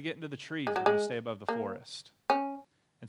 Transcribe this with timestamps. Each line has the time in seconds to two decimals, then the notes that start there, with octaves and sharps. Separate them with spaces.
0.67 G#3
0.76 F#3
0.86 G#3
1.49 A#3
2.30 C#4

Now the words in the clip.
get into the trees, we're going to stay above the forest. And